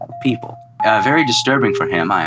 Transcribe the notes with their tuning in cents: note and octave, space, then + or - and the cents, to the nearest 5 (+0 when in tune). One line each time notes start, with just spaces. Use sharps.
F5 -15
G#5 +45
G4 +40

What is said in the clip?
out of people. Uh, very disturbing for him, I